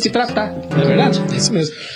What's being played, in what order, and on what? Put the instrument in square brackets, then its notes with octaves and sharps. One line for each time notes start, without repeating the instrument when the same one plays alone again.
[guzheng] E5
F2 F3 G#5
[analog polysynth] D3 E3 G3 [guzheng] F#3 G#4